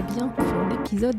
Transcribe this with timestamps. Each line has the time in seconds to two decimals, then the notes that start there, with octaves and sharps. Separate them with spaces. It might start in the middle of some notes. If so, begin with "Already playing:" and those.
Already playing: D2 C#3 A#3
0.38 F2 D3 F3 A#3 C#4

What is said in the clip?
bien pour l'épisode